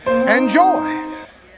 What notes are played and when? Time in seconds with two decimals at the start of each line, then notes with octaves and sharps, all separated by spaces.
0.06 A#3 C5
0.23 C4
0.39 D#4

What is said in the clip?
and joy.